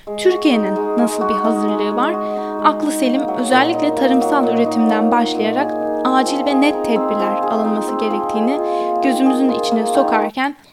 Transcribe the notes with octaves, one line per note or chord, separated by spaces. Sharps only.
G#3
F#4
D#4
G#3
G#3
F#4
D#4
G#3
G#3
F#4
D#4
G#3
D#4
A#3
F#3
A#2
D#4
A#3
F#3
A#2
D#4
A#3
F#3
A#2
G#4
D#4
C4
F3
G#4
D#4
C4
F3
G#4
D#4
C4
F3
G#4
F4
A#3
D#3
G#4
F4
A#3
D#3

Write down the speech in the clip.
Türkiye'nin nasıl bir hazırlığı var? Aklı selim özellikle tarımsal üretimden başlayarak acil ve net tedbirler alınması gerektiğini gözümüzün içine sokarken